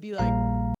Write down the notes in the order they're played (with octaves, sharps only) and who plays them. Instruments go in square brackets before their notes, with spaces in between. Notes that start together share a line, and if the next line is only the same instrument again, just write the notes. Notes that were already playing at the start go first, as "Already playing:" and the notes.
[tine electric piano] A#1 A#2 G3 A#3 F5 A#5